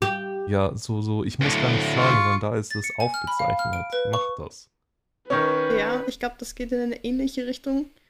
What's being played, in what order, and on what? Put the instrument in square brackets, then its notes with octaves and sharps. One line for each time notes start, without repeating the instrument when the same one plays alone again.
[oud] G4
[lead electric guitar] D2 A2
[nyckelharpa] F4 C#6
[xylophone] A6
C#7
G#5
F6
B5
F5
F6
D7
B4
C#6
[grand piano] D#3 C#4 [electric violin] B4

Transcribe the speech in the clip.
ja, so, so, ich muss gar nichts sagen, sondern da ist es aufgezeichnet. Mach das. Ja, ich glaube, das geht in eine ähnliche Richtung,